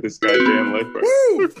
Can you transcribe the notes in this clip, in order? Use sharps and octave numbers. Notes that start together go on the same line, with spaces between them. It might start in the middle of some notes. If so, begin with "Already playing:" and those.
E4
B4
F#4
C4
B3